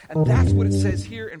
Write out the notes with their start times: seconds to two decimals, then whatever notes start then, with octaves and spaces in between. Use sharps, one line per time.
0.15 D#3
0.26 B2
0.37 F2
0.47 G2